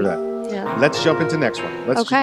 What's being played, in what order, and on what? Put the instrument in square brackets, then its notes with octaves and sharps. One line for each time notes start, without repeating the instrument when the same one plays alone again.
[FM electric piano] A#3 G4 E5 [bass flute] A#4
[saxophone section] A2 G#3 C4 [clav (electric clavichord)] C3 D#3 E3 [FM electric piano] A#5
[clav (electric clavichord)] G#1 A#2 A5 [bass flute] F4 [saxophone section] A#4
[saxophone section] B2 E3 [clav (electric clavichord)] C4 C#5 G#5